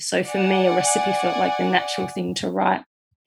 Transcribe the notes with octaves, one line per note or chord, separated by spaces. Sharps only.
D5 F#5 G#5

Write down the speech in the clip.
So for me, a recipe felt like the natural thing to write.